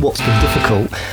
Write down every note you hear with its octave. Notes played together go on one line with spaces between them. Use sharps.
C3 A3